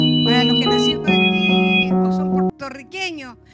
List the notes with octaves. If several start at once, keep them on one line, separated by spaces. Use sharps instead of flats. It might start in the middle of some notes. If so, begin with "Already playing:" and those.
Already playing: D#3 B3
A#3
G#4
F#3 G#3
F#3
F#3
F#3